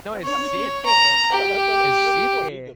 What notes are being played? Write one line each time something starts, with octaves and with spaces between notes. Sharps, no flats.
C#5
A#5
G4